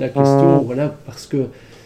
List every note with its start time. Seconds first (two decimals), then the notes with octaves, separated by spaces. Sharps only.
0.17 C#3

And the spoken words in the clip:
la question, voilà, parce que